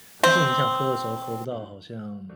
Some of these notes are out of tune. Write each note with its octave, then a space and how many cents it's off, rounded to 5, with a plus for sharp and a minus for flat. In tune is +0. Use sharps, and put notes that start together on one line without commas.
C4 -5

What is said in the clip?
但是你想喝的时候喝不到，好像。